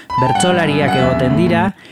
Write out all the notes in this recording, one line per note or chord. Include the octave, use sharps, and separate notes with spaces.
B5
A5
G5
G2 F#5
G2
F#2
F#2
F#5
E2 E5
C#3
A2
A2